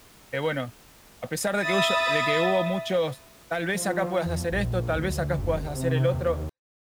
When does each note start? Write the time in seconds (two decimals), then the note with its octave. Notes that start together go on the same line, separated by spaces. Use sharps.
1.60 E5 B5 D#6 A6
3.74 F3
4.25 E2
4.51 A#1
4.94 D2
5.38 F#1
5.65 C3
6.14 D#2